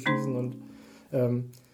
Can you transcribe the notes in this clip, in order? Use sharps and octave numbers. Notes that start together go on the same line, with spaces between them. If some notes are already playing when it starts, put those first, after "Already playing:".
A3 C#4 D#4 C5 C6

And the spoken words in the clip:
schießen. Und ähm,